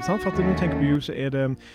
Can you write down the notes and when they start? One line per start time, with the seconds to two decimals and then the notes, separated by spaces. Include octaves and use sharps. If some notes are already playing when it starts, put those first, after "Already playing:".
Already playing: F#4
0.34 D#2 D#3 A3 C#4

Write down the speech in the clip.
For at når du tenker på jul, så er det,